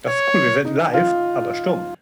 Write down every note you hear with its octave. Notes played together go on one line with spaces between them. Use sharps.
C#5
D#4
F4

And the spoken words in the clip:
Das ist cool, wir senden live, aber stumm.